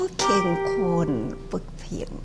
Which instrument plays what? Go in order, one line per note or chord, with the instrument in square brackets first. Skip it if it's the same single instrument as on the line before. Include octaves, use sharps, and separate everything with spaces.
[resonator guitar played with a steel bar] G4 A#4